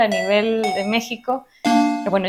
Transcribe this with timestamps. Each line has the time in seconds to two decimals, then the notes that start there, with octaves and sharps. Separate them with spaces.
0.12 E5
0.64 F#5
1.65 A#3 D4 F5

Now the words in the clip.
a nivel de México. Pero bueno,